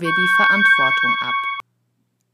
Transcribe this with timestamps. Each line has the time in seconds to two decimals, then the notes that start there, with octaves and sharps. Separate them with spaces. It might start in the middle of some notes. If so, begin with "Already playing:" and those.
0.05 C#6 G6